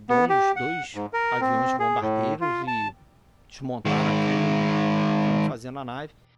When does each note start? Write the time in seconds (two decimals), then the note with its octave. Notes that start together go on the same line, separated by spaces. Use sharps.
0.10 B3
0.30 G4
0.56 F#5
0.95 G#2
1.13 A#4
1.41 C4
1.79 G#4
2.01 A2
2.41 F4
2.68 A5
3.85 D#3 G#3